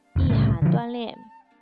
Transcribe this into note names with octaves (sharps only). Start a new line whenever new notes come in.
F1 D#2
C2 A2 C#3 A3
D3 F3